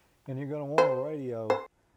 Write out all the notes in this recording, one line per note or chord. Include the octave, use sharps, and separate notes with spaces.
C5
C5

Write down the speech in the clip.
and you're going to want a radio